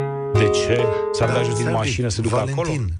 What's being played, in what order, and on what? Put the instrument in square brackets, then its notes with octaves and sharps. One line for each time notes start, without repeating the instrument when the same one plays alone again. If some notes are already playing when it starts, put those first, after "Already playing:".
Already playing: [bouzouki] C#3 [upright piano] G#4
[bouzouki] G#3 [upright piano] F#4
[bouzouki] G#3 [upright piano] A4
[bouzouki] E3 [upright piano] G#4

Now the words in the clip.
de ce s-ar da, da jos din mașină să ducă Valentin, acolo?